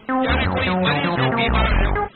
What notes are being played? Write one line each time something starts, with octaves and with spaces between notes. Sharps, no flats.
C4
D2
F#2
F#3
D3
F3
C3
A#3
B1
F1
G1
G#4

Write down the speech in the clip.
یعنی کوئی مریض ہے، بیمار ہے،